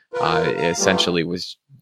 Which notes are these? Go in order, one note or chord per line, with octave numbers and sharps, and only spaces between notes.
F4 A#4 B4
F5 A#5
E3 F#3 G3 A3 F4 G4